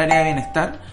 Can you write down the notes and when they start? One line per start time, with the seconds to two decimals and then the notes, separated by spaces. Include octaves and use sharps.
0.11 G5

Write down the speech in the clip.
área de bienestar.